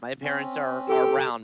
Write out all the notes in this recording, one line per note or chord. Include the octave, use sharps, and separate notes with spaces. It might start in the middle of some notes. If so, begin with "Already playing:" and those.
C4 C#4
G4 A4